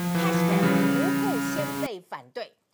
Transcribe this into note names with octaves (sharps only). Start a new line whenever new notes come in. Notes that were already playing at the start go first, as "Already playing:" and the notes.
Already playing: F3
E3
F3
G3
C#3
C#3